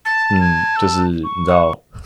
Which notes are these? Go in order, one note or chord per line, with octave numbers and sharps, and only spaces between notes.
A5 A6
G#6
E6
C#6
F#5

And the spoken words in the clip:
嗯，就是你知道